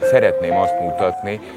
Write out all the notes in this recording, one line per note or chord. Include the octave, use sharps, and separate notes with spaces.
C5
F5
F#5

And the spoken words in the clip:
Szeretném azt mutatni,